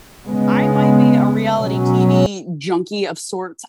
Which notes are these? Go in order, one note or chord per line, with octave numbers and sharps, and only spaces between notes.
C#3 G#3 B3
B2 F#3 C#4